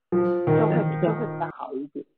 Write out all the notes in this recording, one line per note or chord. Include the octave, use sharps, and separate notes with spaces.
F3
D#3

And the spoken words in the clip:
就会比就会比较好一点。